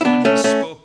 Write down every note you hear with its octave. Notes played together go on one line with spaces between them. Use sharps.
E4
B3 D4
A3 C#4
A3 C#4